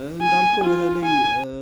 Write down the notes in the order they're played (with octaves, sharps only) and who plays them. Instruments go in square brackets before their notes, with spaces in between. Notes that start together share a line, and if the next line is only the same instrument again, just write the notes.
[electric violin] G#5
F4
G#5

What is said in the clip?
እንዳልከው በተለይ